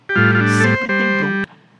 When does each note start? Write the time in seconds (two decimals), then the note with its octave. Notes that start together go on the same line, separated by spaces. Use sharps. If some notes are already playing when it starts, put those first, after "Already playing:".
0.09 G4
0.16 A2 G3 F4
0.35 F4
0.40 D4
0.60 A4
0.64 C5
0.89 G3 C5